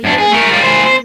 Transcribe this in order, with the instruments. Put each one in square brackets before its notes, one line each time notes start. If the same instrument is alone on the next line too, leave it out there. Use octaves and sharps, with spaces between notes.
[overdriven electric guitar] F#2 D4
G#4
A3 A#4
G3 F4
E3 C5
C5